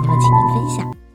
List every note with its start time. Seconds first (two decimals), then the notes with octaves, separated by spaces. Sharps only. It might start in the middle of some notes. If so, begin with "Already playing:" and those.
Already playing: B2 C6
0.09 B5
0.15 B2
0.24 B5
0.32 A5
0.39 B2 B5
0.62 D4